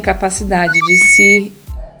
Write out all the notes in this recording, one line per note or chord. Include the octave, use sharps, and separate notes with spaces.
F#6
C#7
D6
C#7